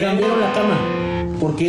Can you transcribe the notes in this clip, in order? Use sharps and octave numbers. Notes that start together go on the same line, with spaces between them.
B3 A4 C5
F3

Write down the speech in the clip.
cambiaron la cama. Porque